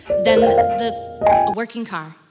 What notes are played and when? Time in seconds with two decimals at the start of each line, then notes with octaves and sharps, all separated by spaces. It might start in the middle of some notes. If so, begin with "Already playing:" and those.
0.10 D5
0.26 C5
0.36 A#4
0.42 F5
0.47 G5
0.58 F5
1.21 D#5
1.26 G#5
1.31 G5